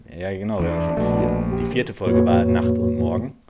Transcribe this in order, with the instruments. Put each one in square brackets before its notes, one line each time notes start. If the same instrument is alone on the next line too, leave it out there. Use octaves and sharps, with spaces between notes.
[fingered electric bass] E2 [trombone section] D4
[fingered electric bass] A#1 [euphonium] B2 [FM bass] A3
[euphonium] G4
[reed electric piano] F2 A2 A#3 F#4 B4 C#5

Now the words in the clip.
Ja, genau, wir haben ja schon vier. Und die vierte Folge war Nacht und Morgen.